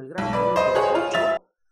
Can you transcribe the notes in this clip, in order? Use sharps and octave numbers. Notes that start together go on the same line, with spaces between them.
B1
B4 D5
C5 D#5
F#4 G#4 C#5 F#5
F4
E5 A6 F7